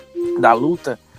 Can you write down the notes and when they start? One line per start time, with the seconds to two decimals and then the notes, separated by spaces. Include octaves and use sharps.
0.15 F4